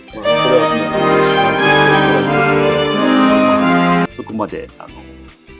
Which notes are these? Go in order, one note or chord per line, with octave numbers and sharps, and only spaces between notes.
D#3 A#3 D#4 D5
D#5
D#3 G3 C4 F4 D#5
G5
D3 G3 C4 D#4 G#5
G5
D3 G3 A#3 F5
D5
G#3 C4 D#4
D#5
F3 G#3 C4 F5